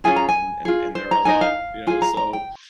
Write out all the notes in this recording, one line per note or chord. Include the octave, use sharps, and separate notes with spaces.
C#4 F4 G#4 G#5
A#5
G#5
F4 G#4
C5
A#5
D#4 A#4 G#5
F5
F4 G#4 G#5
A#5
A#5
G5